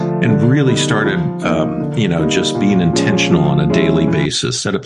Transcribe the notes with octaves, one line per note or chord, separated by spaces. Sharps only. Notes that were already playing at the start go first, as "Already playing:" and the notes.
Already playing: D3 F3 A3
D3
G3 B3 D#4
F3
A#3 D#4
D3
G3 A#3 D#4
A#2
F3 G#3 C#4
F3
G#3 C#4 E4
E3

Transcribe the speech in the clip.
and really started, um, you know, just being intentional on a daily basis, set up